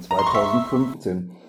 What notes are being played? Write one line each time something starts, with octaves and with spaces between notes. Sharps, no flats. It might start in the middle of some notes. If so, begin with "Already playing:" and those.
A#5
C6
C#6
E5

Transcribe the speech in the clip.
2015,